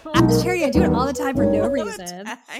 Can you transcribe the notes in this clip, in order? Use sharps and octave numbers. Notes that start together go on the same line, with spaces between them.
B1 B2 G#3 D#4 E4
A#4
A#4
C#5
E2 D#3 G3 B3 B4
B4
A#4
B4
G#1 G2 D#3 G3 C#5